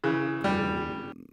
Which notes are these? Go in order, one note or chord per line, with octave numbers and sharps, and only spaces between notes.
C#3 E3
G3